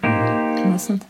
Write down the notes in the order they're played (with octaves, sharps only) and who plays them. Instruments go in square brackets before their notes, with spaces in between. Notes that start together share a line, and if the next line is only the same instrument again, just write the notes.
[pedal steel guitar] A#3 D#4 G4 C5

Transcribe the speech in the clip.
Mhm. Ich weiß nicht.